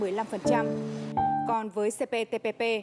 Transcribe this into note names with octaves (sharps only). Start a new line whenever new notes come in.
D3 A3 D4 D5
G5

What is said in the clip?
15%. Còn với CPTPP,